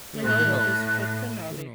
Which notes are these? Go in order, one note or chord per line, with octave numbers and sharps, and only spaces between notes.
A2 F#6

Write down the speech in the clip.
Ja, ja, genau. ja, das fällt dann auch genau.